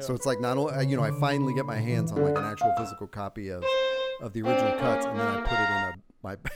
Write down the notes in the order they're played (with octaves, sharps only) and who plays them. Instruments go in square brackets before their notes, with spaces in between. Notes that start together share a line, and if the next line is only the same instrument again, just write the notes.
[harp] B4
C5
C#3
D3
D6
B5
C7
A#2
E3
[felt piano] D3
D#6
F5
E6
[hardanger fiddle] C5
[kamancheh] C4 D4
A#3 C#4
A#3
F5 A#5